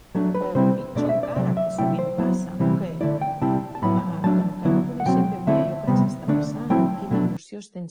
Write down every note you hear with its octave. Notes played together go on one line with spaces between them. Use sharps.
F#3 A3 D4
B4
C3 G3 C4 E4 C5
B2 A3 D4 D5
E5
D5
C3 F#3 A3 D5
E5
C3 F#3 A3 E4 G5
C5
F#3 B3 E4
C3 E3 G3 C4 E4
D3 A3 E4 D5
G5
C3 G3 C4 E4 A5
A5
A2 F#3 B3 E4 B5
F#3 A3 D4 A5
D3 F#3 B3 E4
F#5
B2 F#3 C4 G5
D3 A3 C4 E4 E5
C3 G3 B3
D3 A3 D4
F#3 A3 C4 E4 G5
B2 F#3 A3 D4